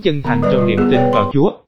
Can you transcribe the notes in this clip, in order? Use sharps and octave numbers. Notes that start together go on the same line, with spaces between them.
D3 B3 A#5
G3 B4 D5
G3 F4
B3 G#4
B4 C#5 D5 G5
C6